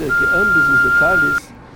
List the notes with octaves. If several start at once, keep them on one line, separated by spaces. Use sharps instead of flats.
F6